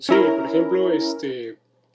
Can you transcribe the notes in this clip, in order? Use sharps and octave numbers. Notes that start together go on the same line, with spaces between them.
C#4 E4 A#4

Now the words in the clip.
Sí, por ejemplo, este,